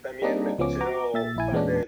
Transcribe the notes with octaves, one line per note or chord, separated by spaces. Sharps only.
G3 A#3 C4 D4 D#4
C#2 F3 B3 C#4 D6
F#4 A#5 D6
A#2 E5 A6
A#1 E4 G#5
E2 A#2 G#3 B3 C#4 D4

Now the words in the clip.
también me considero fan de-